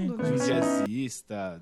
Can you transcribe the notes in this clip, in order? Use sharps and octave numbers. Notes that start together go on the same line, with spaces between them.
B3
C#4
E4
D#4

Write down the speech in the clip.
mundo, né? de um jazzista.